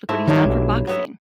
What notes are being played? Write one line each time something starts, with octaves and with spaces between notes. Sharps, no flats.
G#2 A3 E4
G2 D#3 F#3 D4
B1
F#3 B3 E5